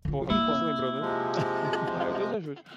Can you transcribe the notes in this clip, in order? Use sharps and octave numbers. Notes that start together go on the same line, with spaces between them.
D3 F4
A#3 E4
C3 F3 G#3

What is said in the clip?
Porra, Por porque você lembrou, né? Ai, Deus ajude.